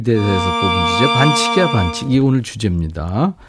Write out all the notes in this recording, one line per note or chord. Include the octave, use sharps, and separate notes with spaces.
A#3 D6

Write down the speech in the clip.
대사에서 뽑은 주제 반칙이야 반칙. 이 오늘 주제입니다.